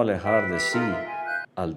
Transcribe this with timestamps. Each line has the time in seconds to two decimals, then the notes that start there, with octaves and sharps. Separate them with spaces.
0.23 B4 E5 G5
0.50 G4 B4 E5
0.71 D#4 F4 A4 A#4
0.86 E5 C6
1.06 G#5
1.25 F5 F#6 G6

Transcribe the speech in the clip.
alejar de sí al